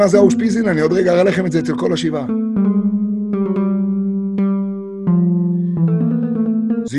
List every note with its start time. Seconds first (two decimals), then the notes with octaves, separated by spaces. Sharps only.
0.14 B3
0.21 A#3
0.90 B3
1.26 B3
1.60 B3
2.29 A3
2.56 G3
2.65 G#3
3.33 G3
3.46 F#3
3.56 G3
4.38 G3
5.07 F3
5.77 E3
5.88 A3
6.00 A#3
6.11 B3
6.23 B3
6.35 A3
6.46 A3
6.70 A#3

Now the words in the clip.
מה זה האושפיזין? אני עוד רגע אראה לכם את זה אצל כל השבעה. זה